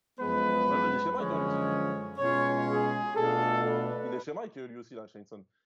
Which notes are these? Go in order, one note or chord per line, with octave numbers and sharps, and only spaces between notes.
F#2 F3 G#3 B3 B4
F#2 D3 F3 G#3 C#4 C#5
B2 G#3 C#4 F4 C#5
G#4
B2 A3 D4 F4 A4
B4